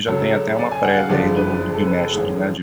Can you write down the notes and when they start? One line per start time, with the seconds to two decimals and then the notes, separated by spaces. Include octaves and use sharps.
0.07 C#2 C#3 F#3 A4
0.59 D5
0.72 G#5
0.84 F#5
0.97 F5
1.10 F#1 F2 D3 F3 G#3 D5
1.36 B4
1.61 G#4
1.74 A4
1.87 B4
1.99 A4
2.12 A1 G#2 G#3 G#4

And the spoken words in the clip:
já tem até uma prévia aí do, do bimestre, né? De